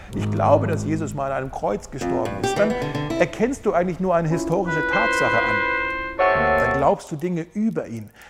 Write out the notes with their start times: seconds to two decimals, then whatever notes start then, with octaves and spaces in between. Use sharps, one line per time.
0.11 G#1
2.01 F2
2.25 G2
2.43 G4
2.56 E3
2.70 B3
2.82 D3
2.95 D3
3.10 E4
4.30 C#4 E4 F4
4.68 B4
4.93 C5
6.19 C3 A4 C#5 F#5 C#6
6.35 D2 A#3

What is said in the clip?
Ich glaube, dass Jesus mal an einem Kreuz gestorben ist. Dann erkennst du eigentlich nur eine historische Tatsache an. Dann glaubst du Dinge über ihn.